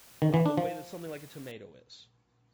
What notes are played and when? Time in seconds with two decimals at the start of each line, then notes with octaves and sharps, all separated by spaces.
0.22 D#3
0.34 E3
0.46 D4
0.57 F3